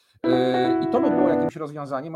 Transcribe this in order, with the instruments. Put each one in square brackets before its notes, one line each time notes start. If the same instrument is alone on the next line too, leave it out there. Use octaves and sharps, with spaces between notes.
[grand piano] E4
F#4
F#4
E4
E4
D4
B3
D4
B3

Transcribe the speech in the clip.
E, I to by było jakimś rozwiązaniem.